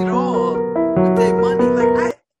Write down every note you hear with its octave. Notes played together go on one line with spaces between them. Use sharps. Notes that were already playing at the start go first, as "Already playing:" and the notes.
Already playing: F#3
B3
A#4
A#4
E4
F#3
A#4
A#4
B3
A#4